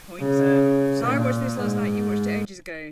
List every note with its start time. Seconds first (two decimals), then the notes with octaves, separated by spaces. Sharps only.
0.21 C#3
1.05 A#2
1.62 G#2